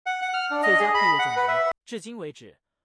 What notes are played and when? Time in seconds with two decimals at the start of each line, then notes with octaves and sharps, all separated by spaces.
0.06 F#5
0.22 F#5
0.34 F6
0.51 D4
0.63 D#5
0.80 G#4
0.94 B5
1.19 F#5
1.37 B4
1.48 E5